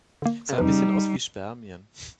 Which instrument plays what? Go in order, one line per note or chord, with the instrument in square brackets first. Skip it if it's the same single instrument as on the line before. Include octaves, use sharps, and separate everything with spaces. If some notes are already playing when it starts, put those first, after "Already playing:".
[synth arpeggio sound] D3 A#3
[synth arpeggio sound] F2 F3 B4 [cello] G3 [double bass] D#4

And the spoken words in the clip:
Sah ähm, ein bisschen aus wie Spermien.